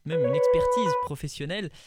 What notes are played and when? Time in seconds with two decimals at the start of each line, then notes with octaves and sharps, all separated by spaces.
0.12 B4
0.24 C#5
0.33 B4
0.86 B4